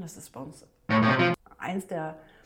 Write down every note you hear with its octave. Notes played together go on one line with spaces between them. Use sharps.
A2
A2
C3
F3